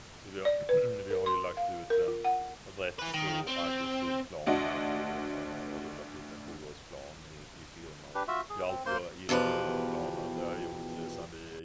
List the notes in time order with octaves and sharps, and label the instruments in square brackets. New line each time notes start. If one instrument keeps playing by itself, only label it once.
[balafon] D5
B4
A#4
C6
F5
A#4
F4
F#5
[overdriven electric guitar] E4 B4
D#3
C4
[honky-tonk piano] D2 D4 F#4 D#5
[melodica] D4 G4 B4
F4 F#4 E5
G#4
C4
A#3 C5 C6
[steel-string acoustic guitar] E2 B2 F3 G4 B4